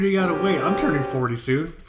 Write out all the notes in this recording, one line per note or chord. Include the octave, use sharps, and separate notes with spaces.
B2 D3 C4 C#4 G4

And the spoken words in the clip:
do you gotta wait? I'm turning forty soon. A